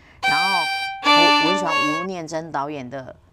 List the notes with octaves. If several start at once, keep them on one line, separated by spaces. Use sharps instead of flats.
G5
D4 D5
C#5